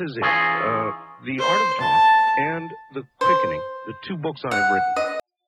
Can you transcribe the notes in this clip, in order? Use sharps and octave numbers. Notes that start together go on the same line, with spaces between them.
E3 C#4 D#4 F4 G#4
C5
A5
C5
F#5
D#5